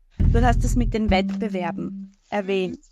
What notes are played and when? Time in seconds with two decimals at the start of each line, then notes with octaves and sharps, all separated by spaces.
0.20 E1 A1
1.08 G3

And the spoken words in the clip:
Du hast es mit den Wettbewerben erwähnt, mhm.